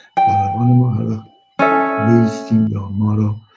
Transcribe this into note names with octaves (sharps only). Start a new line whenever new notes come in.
G5
C#4 A4 E5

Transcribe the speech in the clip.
در روان ما هر وقت بیستیم یا ما را